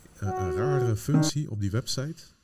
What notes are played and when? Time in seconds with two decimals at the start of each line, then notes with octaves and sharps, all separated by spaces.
0.24 F#4
1.14 D#3 D4